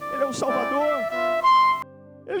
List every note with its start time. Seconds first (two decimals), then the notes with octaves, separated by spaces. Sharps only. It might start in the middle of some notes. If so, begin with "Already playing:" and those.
Already playing: D5
0.47 G#3 C4 E4 D5
0.79 E5
1.10 B3 F4 E5
1.42 C6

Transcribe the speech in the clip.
Ele é o Salvador, Ele